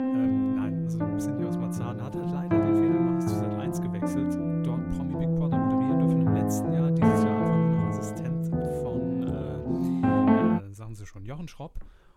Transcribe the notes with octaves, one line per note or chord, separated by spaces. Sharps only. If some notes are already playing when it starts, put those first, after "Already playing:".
Already playing: C4
G#2
E3
G#2 D4
F3
G#2
F3
G#2 E4
F3
G#2
F3
F2 D4
E3
F2
E3
G#2 C4
E3
G#2
E3
G#2 A3
E3
G#2
E3
D2 B3
C3 F3
D2
C3 F3
G#2 C4
A3
F3